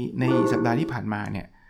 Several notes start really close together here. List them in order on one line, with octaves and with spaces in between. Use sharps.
E4 D#4 G#4 C5 G4